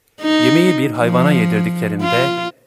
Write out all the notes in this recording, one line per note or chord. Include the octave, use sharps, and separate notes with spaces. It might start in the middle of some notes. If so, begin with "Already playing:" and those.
D#4
F3
F4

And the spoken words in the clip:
Yemeği bir hayvana yedirdiklerinde